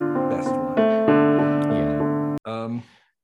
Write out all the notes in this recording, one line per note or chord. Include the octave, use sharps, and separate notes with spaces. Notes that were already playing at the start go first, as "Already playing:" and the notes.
Already playing: D3 F4
C4
C4
A3
D3
D3
A3
D3